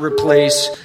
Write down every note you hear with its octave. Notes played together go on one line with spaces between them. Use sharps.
G#4
A5
D5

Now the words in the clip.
replace